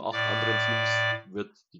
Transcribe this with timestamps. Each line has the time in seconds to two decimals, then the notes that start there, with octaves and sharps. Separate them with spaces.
0.12 A2 D5 D6